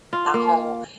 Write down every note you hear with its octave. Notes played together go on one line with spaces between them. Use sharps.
F4
A#3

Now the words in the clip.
然后